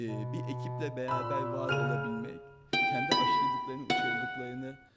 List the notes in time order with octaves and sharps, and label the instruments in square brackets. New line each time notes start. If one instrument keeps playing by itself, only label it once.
[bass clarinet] B2
[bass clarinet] A#2 [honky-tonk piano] B5 E6
[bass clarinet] C#3 [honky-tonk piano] F6 D#7 F7
[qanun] G5
B5
F#5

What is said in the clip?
E, bir ekiple beraber var olabilmek, kendi aşırılıklarını, uçarılıklarını